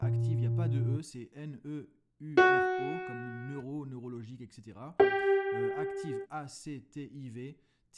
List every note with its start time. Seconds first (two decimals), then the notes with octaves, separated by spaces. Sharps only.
0.02 A#2
2.37 F#4
5.00 G4